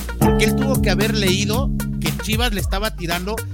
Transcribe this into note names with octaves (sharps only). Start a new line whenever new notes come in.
C#2 A4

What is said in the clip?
porque él tuvo que haber leído que Chivas le estaba tirando